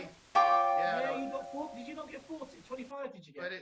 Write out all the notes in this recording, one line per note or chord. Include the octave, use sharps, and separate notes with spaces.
F4 C#5 G5 D6